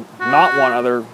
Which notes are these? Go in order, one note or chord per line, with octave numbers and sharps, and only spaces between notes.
F#4